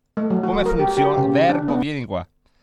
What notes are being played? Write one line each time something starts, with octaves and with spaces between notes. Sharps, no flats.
A3
F#3
F#4
A#4
G4
G4
C#3
D4
B3